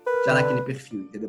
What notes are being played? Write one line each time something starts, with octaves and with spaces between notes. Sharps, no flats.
A#4 B4
D3